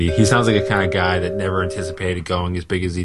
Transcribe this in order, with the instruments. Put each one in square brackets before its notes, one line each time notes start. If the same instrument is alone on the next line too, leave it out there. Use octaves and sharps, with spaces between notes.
[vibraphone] G4 C#5 D#5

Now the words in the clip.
easy. He sounds like a kind of guy that never anticipated going as big as he